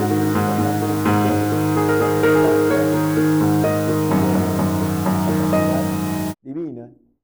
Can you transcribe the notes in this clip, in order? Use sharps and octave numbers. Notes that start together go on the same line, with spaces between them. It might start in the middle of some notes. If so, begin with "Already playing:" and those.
Already playing: G#2 F#4
D#3
G#2
G#2
D#3
G#2
G#2
D#3
D#3 G#4
A#4
D#3 G#4
D#3 A#4
G#4
D#3 A#4
D#3 C#5
D#3
D#3
G#2
D#3 D#5
D#3
F#2
F#2
F#2
D#3
F#2
D#3
F#2 D#5